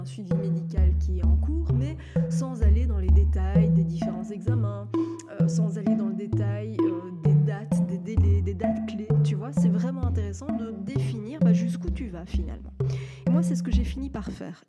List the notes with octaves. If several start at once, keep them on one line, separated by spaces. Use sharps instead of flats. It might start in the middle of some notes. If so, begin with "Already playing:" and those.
Already playing: C3
E3
D2
D2
C3
E3
D2
D2
E3
A3
A2
E4
E3
A3
A2
E4
D3
F3
F2
A3
D3
F3
F2
A3
C3
F3
C2
C2
C3
F3
C2